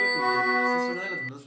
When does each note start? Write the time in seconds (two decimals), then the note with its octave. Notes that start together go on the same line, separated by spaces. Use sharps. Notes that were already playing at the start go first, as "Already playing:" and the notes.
Already playing: B3 B6
0.19 F#4
0.44 B3